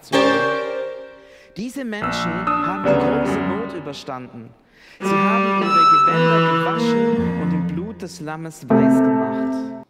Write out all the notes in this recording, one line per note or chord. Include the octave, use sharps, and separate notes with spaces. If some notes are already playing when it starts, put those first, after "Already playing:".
C#4 G4 A#4 C5 D5
A#1 E6
D4 D#6 E6
D2 C#3 B3 G4 D5 A#5
F#2 G3
G3
E6
E3
A#3
F2
C3 A3